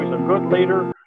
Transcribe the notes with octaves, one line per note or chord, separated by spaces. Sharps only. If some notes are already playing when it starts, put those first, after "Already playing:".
Already playing: C3 F3 A#3
C3
F3 A#3